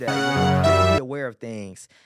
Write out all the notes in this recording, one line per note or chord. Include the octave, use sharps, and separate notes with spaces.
C#3 F#5
F#2
G3 E5